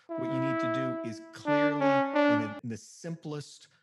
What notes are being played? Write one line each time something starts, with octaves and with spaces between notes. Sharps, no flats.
E4
D4
C#4
D4